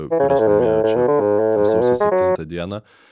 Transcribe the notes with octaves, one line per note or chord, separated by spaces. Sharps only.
E3
C#3
C#3
A2
G#2
B2
A2
A2
B2
D3
G#2
A2
G#2
A2
B2
G#3
F#3